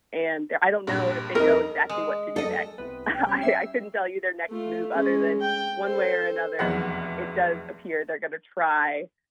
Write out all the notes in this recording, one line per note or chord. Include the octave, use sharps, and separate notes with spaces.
A#1 G2
F2 D#4 A#4
G#3
A4 D#5
C2 B3
G5
G3 C#4
E5 C7
A3 F4
G#3 C#4
G5
A4 C5
F1 B1 E2 F#5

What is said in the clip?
And I don't know if they know exactly what to do next. I, I couldn't tell you their next move other than one way or another. It does appear they're going to try